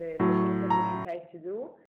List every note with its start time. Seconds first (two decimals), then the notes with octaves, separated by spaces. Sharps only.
0.19 A2 F#3
0.70 A#5